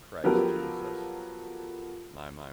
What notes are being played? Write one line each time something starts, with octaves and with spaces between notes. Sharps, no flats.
F3 F#3 B3 G4 A4 A#4